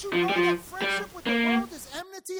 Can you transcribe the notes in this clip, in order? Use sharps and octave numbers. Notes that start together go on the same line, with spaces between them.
F3
G3
F3
G3
A#3